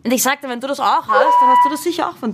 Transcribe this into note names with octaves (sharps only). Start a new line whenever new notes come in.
C#6
C5
D5
B5